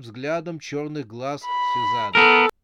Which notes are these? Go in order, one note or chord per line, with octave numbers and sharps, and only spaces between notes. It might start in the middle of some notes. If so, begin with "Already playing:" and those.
B5
B3 A4 A#4